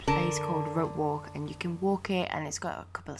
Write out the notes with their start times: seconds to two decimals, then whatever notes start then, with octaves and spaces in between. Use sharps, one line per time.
0.08 D3 A#4 A5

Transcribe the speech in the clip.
place called Rope Walk, and you can walk it, and it's got a couple of